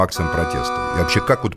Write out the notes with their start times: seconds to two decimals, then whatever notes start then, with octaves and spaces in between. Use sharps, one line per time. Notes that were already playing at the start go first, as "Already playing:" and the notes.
0.16 B3 F#4 D6